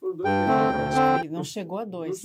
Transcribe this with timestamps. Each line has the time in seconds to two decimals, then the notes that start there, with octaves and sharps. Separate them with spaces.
0.25 G2 G5
0.47 D3 A3 C4
0.70 D2
0.93 D3 C4